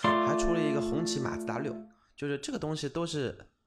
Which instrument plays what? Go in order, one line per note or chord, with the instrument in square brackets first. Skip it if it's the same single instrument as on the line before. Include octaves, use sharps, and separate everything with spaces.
[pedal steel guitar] A3 F4 D5 C6